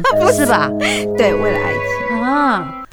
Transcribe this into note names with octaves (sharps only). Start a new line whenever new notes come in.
G#2 D#5 E5
B4 C#5
C4 E6